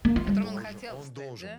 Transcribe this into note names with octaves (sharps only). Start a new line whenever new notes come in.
A#3
F4
G3